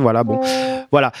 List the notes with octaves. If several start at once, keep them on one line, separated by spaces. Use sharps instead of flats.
C4